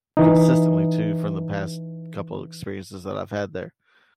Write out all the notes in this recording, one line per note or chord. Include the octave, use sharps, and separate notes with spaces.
E3 D#4